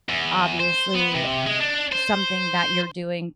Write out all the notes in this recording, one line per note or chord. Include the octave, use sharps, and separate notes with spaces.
E2
C5
B3
C3
G#3
D4
C5